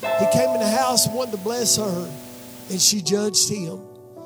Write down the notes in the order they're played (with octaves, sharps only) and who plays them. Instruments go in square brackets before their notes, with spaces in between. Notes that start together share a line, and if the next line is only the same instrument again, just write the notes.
[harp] C5 E5 A5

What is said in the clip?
He came in the house, wanted to bless her, and she judged him.